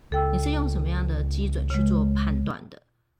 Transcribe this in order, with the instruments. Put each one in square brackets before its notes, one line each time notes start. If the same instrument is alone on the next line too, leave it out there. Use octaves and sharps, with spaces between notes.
[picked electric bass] C#2 [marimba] A4 G5 E6
[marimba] C#3 G#3